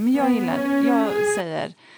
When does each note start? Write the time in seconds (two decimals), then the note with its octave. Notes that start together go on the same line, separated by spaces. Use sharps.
0.17 B3
0.51 C#4
1.07 G#4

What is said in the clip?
Men jag gillar, jag säger